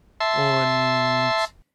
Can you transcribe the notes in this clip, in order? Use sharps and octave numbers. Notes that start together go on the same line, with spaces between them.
E5 A5 C6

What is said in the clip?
und